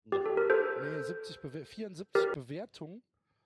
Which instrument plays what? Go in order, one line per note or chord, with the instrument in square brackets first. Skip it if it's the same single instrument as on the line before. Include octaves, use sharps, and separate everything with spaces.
[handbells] G4
A4
A#4
A4 C5
G4 A#4